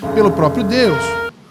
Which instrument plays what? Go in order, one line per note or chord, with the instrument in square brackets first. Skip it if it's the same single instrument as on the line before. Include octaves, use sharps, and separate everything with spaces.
[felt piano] F1 C#2
[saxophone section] A#4